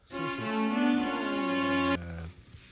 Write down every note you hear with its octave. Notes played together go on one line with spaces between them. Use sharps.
C#4 F4
A3 C#4
B3 D4
C#4 F4